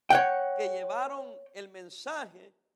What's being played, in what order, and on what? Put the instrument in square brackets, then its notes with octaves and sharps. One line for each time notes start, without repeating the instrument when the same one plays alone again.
[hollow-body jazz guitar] C#5 F#5 G5